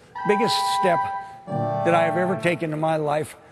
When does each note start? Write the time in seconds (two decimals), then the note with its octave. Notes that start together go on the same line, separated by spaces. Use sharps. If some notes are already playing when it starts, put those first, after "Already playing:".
0.16 G5 A5 B5 G6
1.47 A#2 D3 F#3 A3 D5 G5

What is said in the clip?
biggest step that I have ever taken in my life.